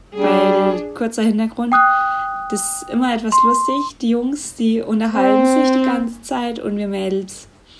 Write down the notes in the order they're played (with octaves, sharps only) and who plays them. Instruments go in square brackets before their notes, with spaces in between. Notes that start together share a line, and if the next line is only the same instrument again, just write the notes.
[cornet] G3 [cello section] D4 G#4
[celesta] G5 D#6 F#6
C6
[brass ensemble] C4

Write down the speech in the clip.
weil kurzer Hintergrund, das ist immer etwas lustig. Die Jungs, die unterhalten sich die ganze Zeit und wir Mädels,